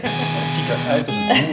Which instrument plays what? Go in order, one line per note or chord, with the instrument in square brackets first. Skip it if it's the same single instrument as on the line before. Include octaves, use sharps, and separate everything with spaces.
[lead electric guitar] B2 G#4 [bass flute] D#3
[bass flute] B3
[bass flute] G#3 [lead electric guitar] G#4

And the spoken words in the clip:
het ziet eruit als een,